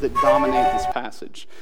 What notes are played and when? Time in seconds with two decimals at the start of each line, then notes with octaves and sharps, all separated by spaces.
0.16 C#6
0.25 D5
0.35 A5
0.44 G4
0.54 F#5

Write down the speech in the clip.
that dominate this passage.